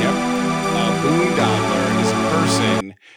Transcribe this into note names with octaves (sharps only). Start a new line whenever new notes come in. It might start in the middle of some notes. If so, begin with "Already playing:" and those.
Already playing: E3 G3 B3 D6
D6
A2 F#3 A3 C#4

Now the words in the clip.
Yep. A boondoggler is a person